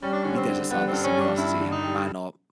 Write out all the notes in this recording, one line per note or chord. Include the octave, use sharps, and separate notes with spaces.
G3 C#4
D4
D3 C#4
C4
D3
G3 B3
C4
G2
C#4
G3 D4
G2 E4
D3
D#4
G3